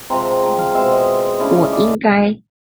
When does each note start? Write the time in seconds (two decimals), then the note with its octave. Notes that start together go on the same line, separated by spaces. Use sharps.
0.10 C3 F3 G#3 C4 A#5
0.43 A#5
0.58 F5
0.75 B2 G#3 C4 E5
0.91 D#5
1.40 C#3 E3 A3 D4 E5
1.56 D#5
1.72 D5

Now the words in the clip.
嗯，我应该。